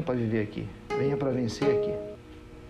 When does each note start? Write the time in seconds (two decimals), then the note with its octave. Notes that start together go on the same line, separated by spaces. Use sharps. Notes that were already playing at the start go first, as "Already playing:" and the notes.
0.90 G#4
1.62 G#3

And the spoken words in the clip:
para viver aqui, venha para vencer aqui.